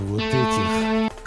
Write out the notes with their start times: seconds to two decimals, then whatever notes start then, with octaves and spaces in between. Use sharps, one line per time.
0.19 A3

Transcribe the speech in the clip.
вот этих, к